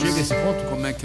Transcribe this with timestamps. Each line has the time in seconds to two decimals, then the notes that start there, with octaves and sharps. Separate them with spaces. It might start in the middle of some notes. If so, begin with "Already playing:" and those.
0.01 D3 D4
0.31 G3 A4 D5 C7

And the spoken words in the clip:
Chega a esse ponto? Como é que